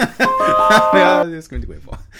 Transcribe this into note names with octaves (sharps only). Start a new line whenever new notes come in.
C5
D#5
A5
D4
G5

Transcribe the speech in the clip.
Men jag, det ska vi inte gå in på.